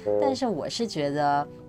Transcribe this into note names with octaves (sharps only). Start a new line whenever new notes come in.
G#2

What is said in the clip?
但是我是觉得，